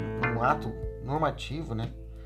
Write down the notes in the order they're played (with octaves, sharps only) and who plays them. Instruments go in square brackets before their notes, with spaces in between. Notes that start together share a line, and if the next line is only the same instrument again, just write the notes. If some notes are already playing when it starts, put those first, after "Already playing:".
Already playing: [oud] A2
[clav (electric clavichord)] A#2 F3 A3 D4 F4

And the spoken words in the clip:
um ato normativo, né,